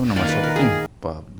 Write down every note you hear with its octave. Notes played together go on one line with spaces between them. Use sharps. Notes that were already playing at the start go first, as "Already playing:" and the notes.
D#3 A#3 D5
B4
A#4
G#4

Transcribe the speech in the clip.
Não, mas só um pouquinho